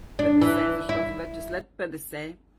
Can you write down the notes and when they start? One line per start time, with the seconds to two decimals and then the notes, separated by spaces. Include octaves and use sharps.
0.19 D4
0.42 E3
0.89 E4